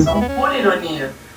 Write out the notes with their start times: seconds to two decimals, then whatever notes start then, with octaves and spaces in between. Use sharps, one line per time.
0.07 E5
0.14 E4
0.21 B3
0.28 C#4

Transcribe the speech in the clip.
São pura ironia.